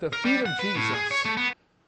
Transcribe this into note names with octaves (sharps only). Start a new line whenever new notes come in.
A#4
G3
F#5
B4
A2
G#4
C#5
A3
B3